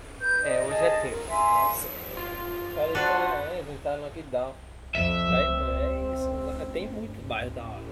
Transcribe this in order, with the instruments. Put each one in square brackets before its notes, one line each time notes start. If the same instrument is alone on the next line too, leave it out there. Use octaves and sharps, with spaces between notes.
[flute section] B4 G6
D5 D#5
G#4 D#5 A5
A#4
E5 G#5 A#5 C6
[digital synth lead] F4
[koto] D4 A4 B4 [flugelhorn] F#4 [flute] C5
[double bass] F2 [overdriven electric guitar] E5
[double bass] C4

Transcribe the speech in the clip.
É, hoje é terça. Nossa. Falei, cara, é, não tá no lockdown. Aí, mano, é isso. Lá Tem muito bairro da hora.